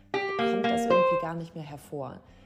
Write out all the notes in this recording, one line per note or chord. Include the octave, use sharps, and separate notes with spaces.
G4
A#3
A#3
C5